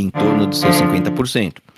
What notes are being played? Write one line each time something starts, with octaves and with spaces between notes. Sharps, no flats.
D3 F3
D3 F3